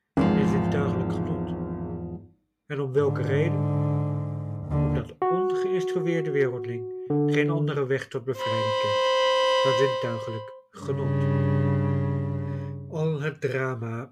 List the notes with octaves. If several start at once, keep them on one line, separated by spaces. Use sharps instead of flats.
G#1 E2 G#2 F3
G#2 D3
D#2 D3
F#4
D3
C5 B5
G2 C#3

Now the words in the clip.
in zintuigelijk genot. En om welke reden? Omdat de ongeïnstrueerde wereldling geen andere weg tot bevrijding kent dan zintuigelijk genot. Al het drama